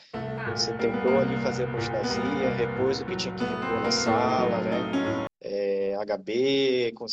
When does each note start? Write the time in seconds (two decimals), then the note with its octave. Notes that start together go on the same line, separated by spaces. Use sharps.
0.14 C2 A3
0.46 A#2
0.79 G3 A#3
0.94 B3
1.08 C2 A#3
1.44 C2
1.77 A#2
2.04 B3
2.10 G3 A#3
2.42 C2 A#3
2.75 A2
3.08 F#3
3.40 A3 B3
3.62 C4
3.73 A2
3.84 A#3
3.97 A#3
4.06 A2 A3
4.28 D#4
4.38 F#3
4.71 A3 D#4
4.93 C#4
5.04 A2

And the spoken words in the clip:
Tá. Você tentou ali fazer hemostasia, repôs o que tinha que repor na sala, né? É, HB,